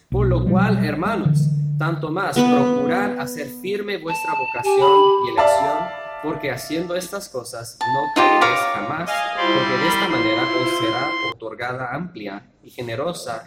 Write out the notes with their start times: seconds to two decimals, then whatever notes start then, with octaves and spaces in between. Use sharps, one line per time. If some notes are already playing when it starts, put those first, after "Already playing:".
0.12 B1
0.46 B2 F#3 G3
1.06 G#3
1.25 D3 E3
2.36 B3 B4 B5
4.08 A5
4.64 G4 G#5
4.80 B5
5.38 D5 E5 F5 A5
7.81 A5
8.16 D#4 F4 G4
8.41 C#5 F5 A#5 D6
9.07 D#5 F5 G#5
9.37 G3 E4 F4 C5 D5 C6
9.78 A#4 B5
10.09 E4 F4 C5 C6